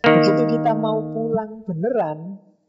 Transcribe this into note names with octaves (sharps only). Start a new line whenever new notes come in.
D#3 A#3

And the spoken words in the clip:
Begitu kita mau pulang beneran,